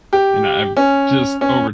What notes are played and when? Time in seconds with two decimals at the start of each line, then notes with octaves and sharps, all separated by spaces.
0.13 G4
0.77 C#4
1.41 C#4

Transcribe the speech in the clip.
and I've just over